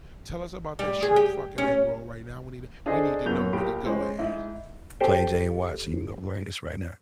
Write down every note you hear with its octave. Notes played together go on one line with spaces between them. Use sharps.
G3
G#4
G4
C#4
D4 G#4 A4 C5 D5 D#5
F#2 F#3 A#3 B3 G6 F7
A#1 A#2 G4 B5 D7
G#3 C#4 C5 C#5
G#2 E4
G4 A4 C5 G5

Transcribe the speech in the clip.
Tell us about that shrimp fucking egg roll right now. We need we need to know, nigga. Go ahead. Plain Jane Watson, you know, I'm wearing this right now.